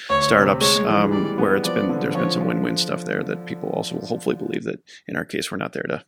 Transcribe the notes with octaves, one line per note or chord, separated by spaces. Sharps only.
D2 C#5
C3
G#3 C#5
E3
G3 D5
B3
F3 D5
D3
F3 C#5
F3